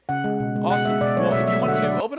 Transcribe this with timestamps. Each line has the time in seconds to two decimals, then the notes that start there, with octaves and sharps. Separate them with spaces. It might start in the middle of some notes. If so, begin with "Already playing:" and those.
0.09 C#3 F#5
0.24 G#3
0.40 B2
0.56 G#3
0.70 B2 F#5
0.85 G#3 E5
1.01 B2 D5
1.17 F#3 A3 C#5
1.32 B2 E5
1.47 F#3 A3 E5
1.63 D3 E5
1.68 F#5
1.73 E5
1.79 F#3 A3 D5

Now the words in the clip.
Awesome. Well, if you want to, open